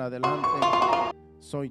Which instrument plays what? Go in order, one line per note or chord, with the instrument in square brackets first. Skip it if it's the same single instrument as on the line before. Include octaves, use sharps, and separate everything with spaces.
[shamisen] F#4 [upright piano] C6
[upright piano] C#6
[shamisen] F4 [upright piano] C6
[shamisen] F4
[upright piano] C6
[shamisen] F#4
[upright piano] A#5
[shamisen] F4